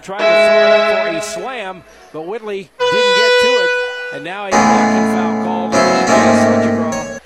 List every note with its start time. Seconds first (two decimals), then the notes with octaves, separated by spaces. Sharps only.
0.19 G#3 E5
2.80 B4
4.52 A2 C#3 E3 G#3 A3 B3
5.72 C#3 F#3 B3 E4 C5
6.07 G#2 C3 D#3 A3 A#3 C#4
6.92 C#5